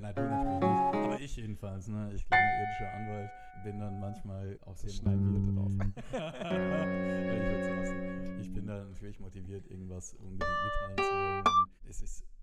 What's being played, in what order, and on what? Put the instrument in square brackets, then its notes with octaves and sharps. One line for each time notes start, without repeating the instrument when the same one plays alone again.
[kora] C#3 [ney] G#4
[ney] G#5
G5
[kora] F#3 [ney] G#5
[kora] G#3 [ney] D#4
[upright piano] F#5 A6 C7
[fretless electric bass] G2
[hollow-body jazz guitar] F#2 [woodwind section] C4 F#4 C#5
[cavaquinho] D5
G4
D6